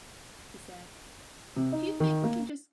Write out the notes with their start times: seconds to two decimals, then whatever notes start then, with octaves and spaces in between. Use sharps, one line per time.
1.56 C3
1.72 D#4
2.00 D#3
2.24 A#3